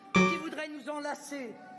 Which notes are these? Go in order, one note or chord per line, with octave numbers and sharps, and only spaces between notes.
F#3 D6